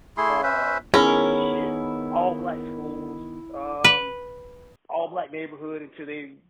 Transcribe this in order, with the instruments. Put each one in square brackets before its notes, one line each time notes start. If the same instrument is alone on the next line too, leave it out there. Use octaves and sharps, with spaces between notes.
[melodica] A3 E4 G#4 C6
C#4 B4 C5 E5
[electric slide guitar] D#3 B3 [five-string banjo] C#4 A#4 [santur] E4 [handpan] G#4
[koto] B4